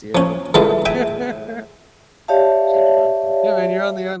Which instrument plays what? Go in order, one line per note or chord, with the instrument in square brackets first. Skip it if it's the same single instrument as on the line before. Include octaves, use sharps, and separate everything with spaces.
[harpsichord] F3 C#4
D3 E3 G#3 F4 A4
E5 G5 G#5
[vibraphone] G4 C#5 D5 E5 F5 A5